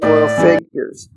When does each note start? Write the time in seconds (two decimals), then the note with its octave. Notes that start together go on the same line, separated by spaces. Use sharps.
0.02 A2 D5
0.38 E3 G3 D4